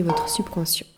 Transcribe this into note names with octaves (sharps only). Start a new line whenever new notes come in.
A#4